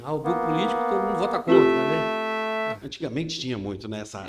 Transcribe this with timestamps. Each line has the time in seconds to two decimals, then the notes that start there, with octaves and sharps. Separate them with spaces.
0.24 A#3 B3
1.48 A3 C4 F4 G4 E5